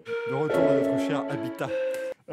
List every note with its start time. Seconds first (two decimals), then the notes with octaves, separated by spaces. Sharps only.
0.06 A#4
0.50 C#4 A4 E5
1.29 E4
1.66 C5